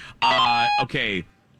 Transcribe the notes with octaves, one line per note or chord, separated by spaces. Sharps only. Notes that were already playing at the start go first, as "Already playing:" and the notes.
A#5
E5
C6
G#5